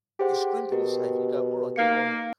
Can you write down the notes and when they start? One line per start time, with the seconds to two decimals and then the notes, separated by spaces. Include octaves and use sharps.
0.19 G4 G#4 C5 F#5
0.72 B2 G4 A4 A#4
1.76 A#3 D#4 C#7